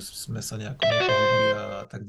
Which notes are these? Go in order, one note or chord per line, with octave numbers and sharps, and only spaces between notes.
E5
D5
F#4
C5